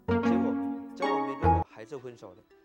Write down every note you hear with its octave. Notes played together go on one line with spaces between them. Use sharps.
F#2 A#3 A#4
A#3 C#4
C#4 D#4 G#4 A#5 C#6
F2 E3 D#4 A#4 G#5